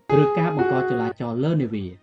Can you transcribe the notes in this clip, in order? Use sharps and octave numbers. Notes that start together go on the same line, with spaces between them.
G#4
F#4